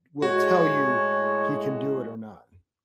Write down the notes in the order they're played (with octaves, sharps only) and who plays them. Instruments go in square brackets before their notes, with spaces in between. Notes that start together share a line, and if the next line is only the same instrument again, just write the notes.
[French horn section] A2 G#3 [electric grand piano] F#4 [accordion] C#5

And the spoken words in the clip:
will tell you he can do it or not?